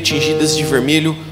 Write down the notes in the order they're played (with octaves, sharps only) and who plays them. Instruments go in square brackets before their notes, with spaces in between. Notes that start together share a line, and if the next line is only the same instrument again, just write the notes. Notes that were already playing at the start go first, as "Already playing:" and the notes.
[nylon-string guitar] D#3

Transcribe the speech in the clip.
tingidas de vermelho,